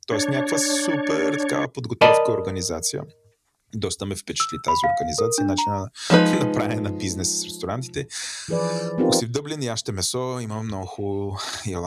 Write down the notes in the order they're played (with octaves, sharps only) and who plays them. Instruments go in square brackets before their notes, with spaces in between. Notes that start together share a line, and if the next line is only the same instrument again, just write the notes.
[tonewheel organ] D4 C#5
[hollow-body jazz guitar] A#4 D5 D#5 A5 B5
[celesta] E6
B5
F5
A#4
D4
A#5
[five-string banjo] F3 G#3 D#4 B4
[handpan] E3 F3 G#4 B4 D5
B3 C4 D#4 F4 G4 A#4